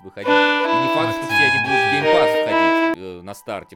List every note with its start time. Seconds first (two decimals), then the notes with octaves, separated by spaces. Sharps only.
0.24 D4 B4
0.66 E4
1.31 G#5
1.66 G4 G#5
2.03 D#4 A#4
2.49 E4